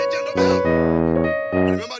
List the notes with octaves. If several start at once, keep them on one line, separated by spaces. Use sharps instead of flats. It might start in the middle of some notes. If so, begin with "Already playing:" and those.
Already playing: B4 C#5
F#2 B4
C#5
E2 D#5
C#5
D#5
F#2 D#5